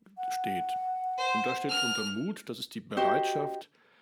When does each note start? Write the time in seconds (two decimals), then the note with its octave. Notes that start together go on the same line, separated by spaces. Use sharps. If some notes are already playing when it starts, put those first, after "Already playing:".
0.17 F#5
1.18 C5
1.69 F6
2.96 F#4 G4 C5 D#5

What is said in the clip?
steht. Und da steht unter Mut, das ist die Bereitschaft,